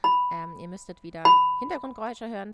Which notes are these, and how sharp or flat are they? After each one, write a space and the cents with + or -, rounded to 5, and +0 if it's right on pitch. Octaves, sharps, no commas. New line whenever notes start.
B5 +0
B5 +15